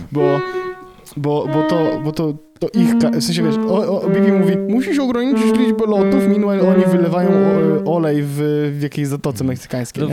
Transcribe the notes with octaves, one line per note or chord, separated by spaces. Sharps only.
F#4
D#4
A#3
A3
G3
A3
G3
F#3
G3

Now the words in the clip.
bo, bo, bo, to, bo to to ich, w sensie wiesz, o, o, BP mówi, musisz ograniczyć liczbę lotów, meanwhile oni wylewają o, e, olej w, w jakiejś zatoce meksykańskiej, No nie?